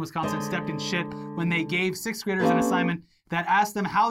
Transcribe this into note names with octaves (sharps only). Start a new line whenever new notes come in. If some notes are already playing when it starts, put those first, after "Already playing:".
D3 G#3 C5 C#5 D#5
A#3 C4 C#4 G4 A4 B4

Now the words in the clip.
Wisconsin stepped in shit when they gave sixth graders an assignment that asked them how